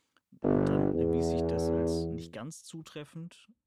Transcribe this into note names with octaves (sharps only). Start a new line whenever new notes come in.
G1
E2